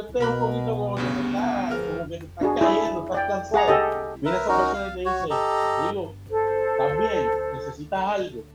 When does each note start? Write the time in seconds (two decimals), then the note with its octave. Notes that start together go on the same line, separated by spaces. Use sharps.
0.20 B2 A#4 B5 F#6
0.97 D2 G2 C#3 B3
1.70 D2 F3 G#4 A#4 B4 F6
2.41 D4 F#4 G#4
2.61 E4 G#4 D5
3.14 D5 G5
3.54 G#4 F#5 A#5
3.68 G4 A4 D#5
4.25 A#4 B4 E5
4.48 C#4 D#4 F#4 A#4
4.74 F5
5.05 F#4 C#5
5.30 G4 A4 D#5 A#5
6.30 A4 C5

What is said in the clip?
estés un poquito como que te está, como que te estás cayendo, estás cansado, viene esa persona y te dice, te digo, estás bien, necesitas algo,